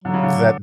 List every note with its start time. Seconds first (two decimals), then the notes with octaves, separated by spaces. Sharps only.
0.04 D3 F#3
0.14 C#3
0.23 D3